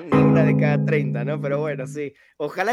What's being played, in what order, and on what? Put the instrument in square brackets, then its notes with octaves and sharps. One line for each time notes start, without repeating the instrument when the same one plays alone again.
[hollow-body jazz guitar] D3 G#3 C4 G#4 B4 C6